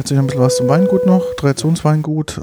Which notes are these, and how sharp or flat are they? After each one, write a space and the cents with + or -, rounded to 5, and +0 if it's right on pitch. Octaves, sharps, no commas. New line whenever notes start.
B4 +15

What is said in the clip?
hat sich ein bisschen was zum Weingut noch. Traditionsweingut,